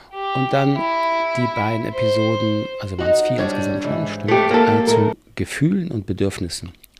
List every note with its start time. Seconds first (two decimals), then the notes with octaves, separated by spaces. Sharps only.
0.13 G4
0.76 E4
1.93 C5
2.99 D#4 F#4
3.38 G3 D4 C#5
3.84 G#2 E3
4.28 A3 G4
4.51 A#3 A4
4.87 F#2 A2 A#4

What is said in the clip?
Und dann die beiden Episoden, also waren es vier insgesamt schon, stimmt, äh, zu Gefühlen und Bedürfnissen